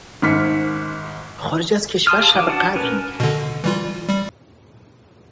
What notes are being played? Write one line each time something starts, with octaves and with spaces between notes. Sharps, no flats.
G#1 G#2 F6 B6 C#7
A5 C6 D#6 F6
G4 G#4 F5 A5
E3 D6
D4 F#4 F#5 A5
C#4 A#4 B4
B2 D3
E3 G3 F4
G3